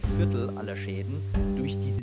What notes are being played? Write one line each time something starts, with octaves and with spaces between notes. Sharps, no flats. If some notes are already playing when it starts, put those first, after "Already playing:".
G#2
G2
G2